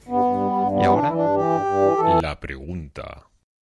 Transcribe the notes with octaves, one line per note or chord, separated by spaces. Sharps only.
G2 B3
G2
G3
G2
G3 B3
E3
D4
E3 E4
D4
G2
E3 G4
G2
G2
E3
E3 A4